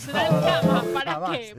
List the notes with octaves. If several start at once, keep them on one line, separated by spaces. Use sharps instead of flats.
F#2 A2 G#5 A5
D3 F3 D#5
B4 E5 G5
F3 G#3 D4
F4 A4 C#5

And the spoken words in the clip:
sábados. ¿para Jamás, qué?